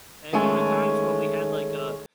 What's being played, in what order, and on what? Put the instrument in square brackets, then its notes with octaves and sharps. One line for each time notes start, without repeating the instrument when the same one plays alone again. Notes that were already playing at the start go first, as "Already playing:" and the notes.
[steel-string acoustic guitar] D#3 G#3 A3 C#4 A4